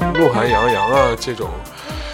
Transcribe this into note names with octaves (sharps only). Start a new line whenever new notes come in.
F3
B4
G#3
A5
A5
C#5